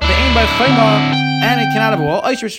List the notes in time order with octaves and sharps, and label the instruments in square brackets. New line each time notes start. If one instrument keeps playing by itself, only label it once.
[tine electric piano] D2 [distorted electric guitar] D4 E4
[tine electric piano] D3 C4 F#5
[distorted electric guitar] G5